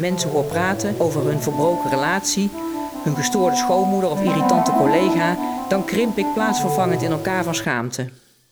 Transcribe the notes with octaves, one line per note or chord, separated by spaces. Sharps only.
F3
C3
D3
G2
A2
A2
B2
A2
B2
A3
D4
E4
D4
C4
B3
B3
G3
C4
B3
A3
C4
E4
D4
E4
D4
B3
C4
E4
D4
D4
B3
D3
B2
A2
A2